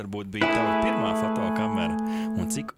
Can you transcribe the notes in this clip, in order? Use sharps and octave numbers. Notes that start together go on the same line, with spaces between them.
A3 E4 G#4 B4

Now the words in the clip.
varbūt bija tava pirmā fotokamera, un cik